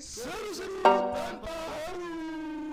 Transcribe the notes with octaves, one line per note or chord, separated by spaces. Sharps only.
G3 B3 A#5